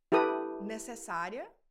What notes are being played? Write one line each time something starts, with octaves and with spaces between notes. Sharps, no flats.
E4 G4 A4 B4 D#6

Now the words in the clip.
necessária,